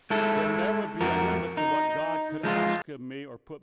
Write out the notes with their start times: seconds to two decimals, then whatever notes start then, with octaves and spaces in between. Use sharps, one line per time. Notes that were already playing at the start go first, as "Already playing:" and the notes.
0.10 G#3 E4 A4
1.01 F2 F#4 A#4
1.57 D#4
2.43 F3 G#3 D4 F4